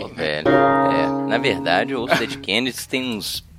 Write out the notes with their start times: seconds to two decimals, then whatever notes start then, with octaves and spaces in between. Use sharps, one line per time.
0.45 C#3 D#4 A#4 F5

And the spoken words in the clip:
Pô, né? velho. É, na verdade, o Dead Kennedys tem uns.